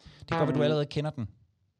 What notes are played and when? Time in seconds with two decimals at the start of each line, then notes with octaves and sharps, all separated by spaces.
0.06 D3
0.31 E3
0.44 C3
0.56 B2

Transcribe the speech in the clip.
Det kan godt være, at du allerede kender den,